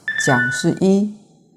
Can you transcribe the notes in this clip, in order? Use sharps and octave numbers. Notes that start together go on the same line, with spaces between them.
A6
A6
F#6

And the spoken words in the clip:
讲是一，